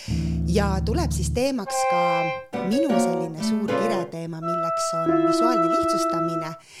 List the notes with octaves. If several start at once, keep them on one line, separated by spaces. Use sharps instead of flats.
D1 D2 D3 E3
C5 G5
D2 G3 B3 G4 F#5
C#5
F3 A#3 F#4 C#5 D5
G3 A3
C#3 G3 F4 G#4 A4 B4
E5
E4 F4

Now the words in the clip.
Ja tuleb siis teemaks ka minu selline suur kireteema, milleks on visuaalne lihtsustamine